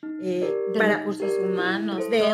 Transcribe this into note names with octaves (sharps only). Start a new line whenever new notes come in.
D#4
G4 A#4 D5
D#4
G4 A#4 D5
E4
A4 C5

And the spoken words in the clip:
Eh, De para- recursos humanos, de todo.